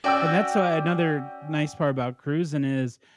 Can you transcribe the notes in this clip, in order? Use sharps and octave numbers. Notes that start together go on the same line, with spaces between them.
C#4 F#4 D5 G5 E6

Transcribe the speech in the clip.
and that's why another nice part about cruising is